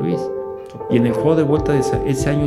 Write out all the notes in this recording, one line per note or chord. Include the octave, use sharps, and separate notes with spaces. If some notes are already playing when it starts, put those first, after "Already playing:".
Already playing: G4 A4
G4 C5
A4
C5
A4
C5
E4 A4
G4
A4
G4
A4
G4
E4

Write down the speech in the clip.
Luis. Y en el juego de vuelta de ese año